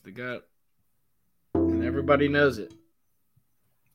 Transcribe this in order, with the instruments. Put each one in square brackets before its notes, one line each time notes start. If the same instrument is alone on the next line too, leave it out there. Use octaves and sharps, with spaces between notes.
[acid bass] F2 [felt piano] E4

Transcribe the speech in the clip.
the goat, and everybody knows it."